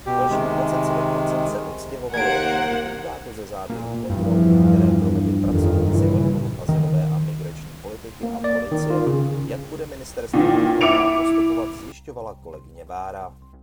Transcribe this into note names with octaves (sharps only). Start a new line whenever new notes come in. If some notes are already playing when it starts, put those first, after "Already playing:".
B2 G4
C3 D#3 G#3
D#2 A#3 A#4 C5 F#5 G#6 D7
A#2
E2 G2 E3 F3
G1 F2 D#3
A#2 C#3 E3
D#3
A#3
D5
D#3
F4
C#3
A#2 D#3 E3
E4 D6 C#7 D7 F7